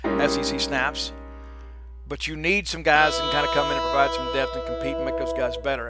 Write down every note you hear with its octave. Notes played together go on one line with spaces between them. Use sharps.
G3 G#3 A#3 C#4 D#4
E4 B4 E5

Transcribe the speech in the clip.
SEC snaps. But you need some guys that can kind of come in and provide some depth and compete and make those guys better.